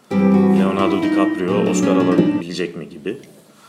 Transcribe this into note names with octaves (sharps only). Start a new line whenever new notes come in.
G2 E3 G3 C4 G4
F#4
F4
E4
D#4
A#2 F#3 A3 C4
D4
C#4
D4
D#4
D4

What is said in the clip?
Leonardo DiCaprio Oscar alabilecek mi gibi.